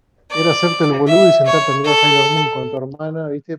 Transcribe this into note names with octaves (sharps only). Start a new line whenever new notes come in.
D5
E5
C#5
A4